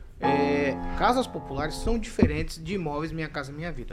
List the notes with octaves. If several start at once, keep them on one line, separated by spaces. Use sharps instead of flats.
F2 F3 A4 G#5 D6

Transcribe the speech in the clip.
é, casas populares são diferentes de imóveis Minha Casa Minha Vida.